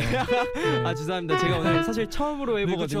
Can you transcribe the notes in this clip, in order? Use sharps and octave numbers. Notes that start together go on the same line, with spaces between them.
B4
A4
F#4
E4